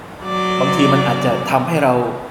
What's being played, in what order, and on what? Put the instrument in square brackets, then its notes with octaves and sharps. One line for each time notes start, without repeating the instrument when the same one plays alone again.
[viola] F#3 D5